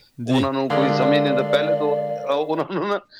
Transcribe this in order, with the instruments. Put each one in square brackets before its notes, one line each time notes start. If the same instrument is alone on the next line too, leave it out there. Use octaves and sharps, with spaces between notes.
[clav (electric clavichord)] D3 G#3 G4 [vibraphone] A4 A#4 [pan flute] D5 [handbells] F5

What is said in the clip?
ਉਹਨਾਂ ਨੂੰ ਕੋਈ ਸਮਝ ਨਹੀਂ ਆਉਂਦਾ। ਪਹਿਲੇ ਤੋਂ ਉਹਨਾਂ ਨੂੰ ਨਾ